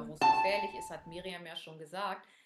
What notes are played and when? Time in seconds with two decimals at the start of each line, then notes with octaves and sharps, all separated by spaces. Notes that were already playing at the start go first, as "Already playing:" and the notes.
0.21 A5